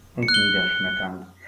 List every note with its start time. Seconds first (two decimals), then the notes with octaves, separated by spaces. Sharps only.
0.23 C#7
0.28 F#6
0.34 G7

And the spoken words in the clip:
und niederschmetternd.